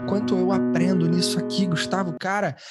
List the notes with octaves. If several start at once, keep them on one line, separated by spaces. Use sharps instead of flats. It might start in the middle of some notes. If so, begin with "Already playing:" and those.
Already playing: B2
B2
B2
G#3
G#3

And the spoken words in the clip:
quanto eu aprendo nisso aqui, Gustavo Gustavo, cara,